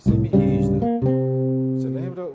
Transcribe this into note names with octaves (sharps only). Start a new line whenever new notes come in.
C2 A2
D1 G2 C#3 G3
A#3
C3 C4